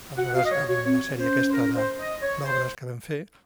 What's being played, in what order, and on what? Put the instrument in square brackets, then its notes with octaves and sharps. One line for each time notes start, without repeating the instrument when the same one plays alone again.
[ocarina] F#4 [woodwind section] F#5
[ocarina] F#4 [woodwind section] F5
[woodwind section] D#5
C#5
[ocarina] F#4 [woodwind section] C#5
[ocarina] C4 [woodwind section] C#5
[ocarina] C#4 [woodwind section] C5
[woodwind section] C5
A#4
C5
D#5
C#5
C5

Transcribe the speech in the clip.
Aleshores, amb la sèrie aquesta d'obres que vam fer,